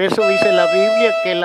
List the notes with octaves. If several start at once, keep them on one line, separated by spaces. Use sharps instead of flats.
E5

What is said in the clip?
eso dice la Biblia que Él